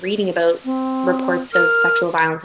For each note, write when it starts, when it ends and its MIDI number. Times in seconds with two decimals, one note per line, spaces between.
0.65 1.41 60
1.53 2.02 70
1.53 1.99 89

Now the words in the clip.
reading about reports of sexual violence